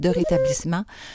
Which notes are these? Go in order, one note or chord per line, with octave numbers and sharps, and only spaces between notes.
A#4
B4
E4
D#5
C5